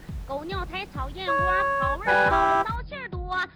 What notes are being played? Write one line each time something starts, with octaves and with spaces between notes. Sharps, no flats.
C#5
G3 B4 G#5
E4 G4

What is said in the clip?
狗尿苔草燕窝，好味少了骚气多。